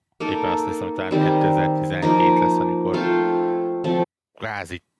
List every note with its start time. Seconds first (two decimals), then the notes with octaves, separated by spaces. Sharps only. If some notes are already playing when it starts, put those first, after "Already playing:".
0.20 A#3 D#4 A4
1.11 D#3 G3 C4
2.02 F3 A#3 D#4
2.94 A3 C4 F4 C5
3.84 F3 A3 C4